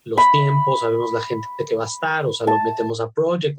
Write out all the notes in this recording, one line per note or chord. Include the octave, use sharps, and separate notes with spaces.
B5
A5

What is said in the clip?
los tiempos, sabemos la gente que va a estar, o sea, lo metemos a project,